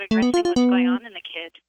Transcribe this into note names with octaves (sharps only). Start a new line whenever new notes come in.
A3
B3
F4
F4
B3